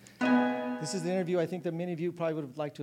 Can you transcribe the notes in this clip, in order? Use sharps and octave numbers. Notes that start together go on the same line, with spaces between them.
B3 D#5 G#5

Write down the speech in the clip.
This is the interview I think that many of you probably would have liked to